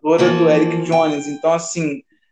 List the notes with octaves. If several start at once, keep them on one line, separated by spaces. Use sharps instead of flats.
E3 F3 A#3
G5